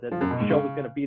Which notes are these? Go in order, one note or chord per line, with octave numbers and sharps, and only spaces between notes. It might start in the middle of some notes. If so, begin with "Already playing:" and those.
F3
F#2
B2
G#2
C#3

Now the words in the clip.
the, that the show was going to be